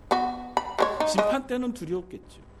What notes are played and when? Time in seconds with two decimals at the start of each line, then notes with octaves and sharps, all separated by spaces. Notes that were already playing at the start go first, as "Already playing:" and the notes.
0.11 B3 F#4
0.57 B5
0.79 G#3 C5 C#5
1.00 D#4
1.18 G#3 D#5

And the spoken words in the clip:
심판 때는 두려웠겠죠.